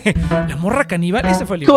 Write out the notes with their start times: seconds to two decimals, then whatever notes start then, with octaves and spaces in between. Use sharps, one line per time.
0.15 E3
0.23 D3
0.31 E3
0.42 E3
1.19 E3
1.23 F#3
1.41 E3